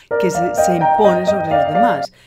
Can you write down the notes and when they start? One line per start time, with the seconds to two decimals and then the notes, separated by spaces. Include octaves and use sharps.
0.11 A#4 D5
0.35 D5 F5
0.58 D#5 G5
0.81 G5 A#5
1.04 D#5 G5
1.27 D#5 G5
1.51 D5 F5
1.75 D5 F5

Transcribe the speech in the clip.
que se, impone sobre los demás.